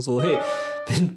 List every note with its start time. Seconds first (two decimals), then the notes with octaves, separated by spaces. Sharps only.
0.19 D#5
0.26 D4
0.32 C#4
0.39 D4
0.46 D5